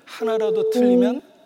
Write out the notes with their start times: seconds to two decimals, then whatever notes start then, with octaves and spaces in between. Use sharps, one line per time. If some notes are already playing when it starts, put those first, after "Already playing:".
0.22 A4
0.75 B3